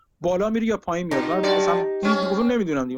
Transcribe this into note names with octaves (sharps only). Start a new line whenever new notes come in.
A#2 D#4 G4
G2 F#3 D5
C4 C#4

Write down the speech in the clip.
بالا میره یا پایین میاد. من مثلا گیر گفتم نمی‌دونم دیگه.